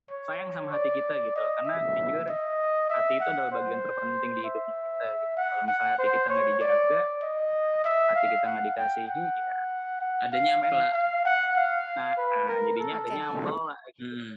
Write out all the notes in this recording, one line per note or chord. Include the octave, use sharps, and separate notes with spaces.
C#5
D5
D#5
E5
D#5
E5
F#5
C5
E5
F#5
F#5
C5
C#5
D5
D#5
E5
F5
F#5
G5
F#5
F#5
F5
F5
F5
F#5
F5
B4
A#4
A4